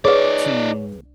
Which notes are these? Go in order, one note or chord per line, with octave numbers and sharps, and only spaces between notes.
D#4 G#4 B4 C#5 D5